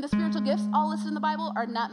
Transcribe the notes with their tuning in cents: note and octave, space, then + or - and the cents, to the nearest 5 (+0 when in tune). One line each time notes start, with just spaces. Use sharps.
G#3 +5